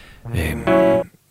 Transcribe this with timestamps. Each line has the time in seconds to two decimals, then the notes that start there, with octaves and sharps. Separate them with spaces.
0.25 A#2
0.67 F#3 C#4 E4